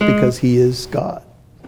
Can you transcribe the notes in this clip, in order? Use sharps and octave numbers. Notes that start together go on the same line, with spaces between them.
G#3